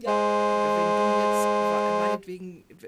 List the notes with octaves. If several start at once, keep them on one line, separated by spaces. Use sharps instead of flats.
G#3 C5